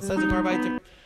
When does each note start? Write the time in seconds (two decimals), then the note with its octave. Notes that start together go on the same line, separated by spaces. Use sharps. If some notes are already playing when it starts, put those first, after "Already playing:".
Already playing: G3
0.17 D#4
0.51 B3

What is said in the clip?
Says the Gemara